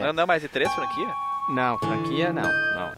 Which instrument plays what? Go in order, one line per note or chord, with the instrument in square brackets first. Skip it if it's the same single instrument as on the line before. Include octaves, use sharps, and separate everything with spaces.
[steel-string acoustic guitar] G5 G#5 [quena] C#6
[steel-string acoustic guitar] D3 E3 G#5
[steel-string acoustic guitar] D#5 [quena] G6